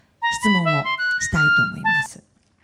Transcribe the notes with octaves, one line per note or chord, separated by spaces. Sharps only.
A#5
B5
E5
C6
F#6
A#6
F6
A5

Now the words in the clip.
質問をしたいと思います。